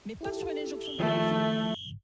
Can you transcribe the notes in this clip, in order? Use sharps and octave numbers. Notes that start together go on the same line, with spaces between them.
E4 G4 A4
D#3 F3 A3 E4